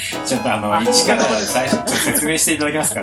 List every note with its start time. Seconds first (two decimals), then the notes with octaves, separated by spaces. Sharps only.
0.12 B3 D#4 E4 G#4 C#5
0.35 A2 G#5
0.85 A3 A#3 C#4 B4 G5 G#5
1.04 F#3 A#3 D4 G4 G#4
1.48 D4 E4 C#5
1.67 D#2 G3 E4 G4